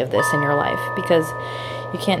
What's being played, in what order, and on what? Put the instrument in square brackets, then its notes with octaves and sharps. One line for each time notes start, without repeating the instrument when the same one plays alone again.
[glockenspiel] A#5 B5 C#6 D#6 A6